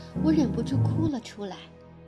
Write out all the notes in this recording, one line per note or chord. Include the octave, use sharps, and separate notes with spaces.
D#2 C#3 F#3 C4 D#4
E2 A2 C3 D#3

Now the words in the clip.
我忍不住哭了出来。